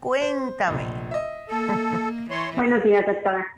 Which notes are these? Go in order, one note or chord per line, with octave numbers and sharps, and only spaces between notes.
C5
F1 A#1
D#5 E5
A#3 A4
E3 C#5 C6